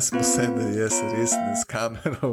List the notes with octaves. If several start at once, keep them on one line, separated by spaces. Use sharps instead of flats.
B3 C4 F4 B4 F5
B3 F4 C#5 A#5 D7
A#3 E5 F5 G5